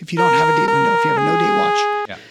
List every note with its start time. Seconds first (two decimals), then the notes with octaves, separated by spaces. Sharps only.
0.18 A#4
0.68 A#4
1.17 G#4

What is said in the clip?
If you don't have a date window, if you have a no date watch, Yeah.